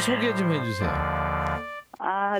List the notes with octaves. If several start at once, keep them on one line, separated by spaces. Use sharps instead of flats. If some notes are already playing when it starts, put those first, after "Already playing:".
Already playing: A2 G3 C5
D#2 D3 F3 D5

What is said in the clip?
소개 좀 해주세요. 아,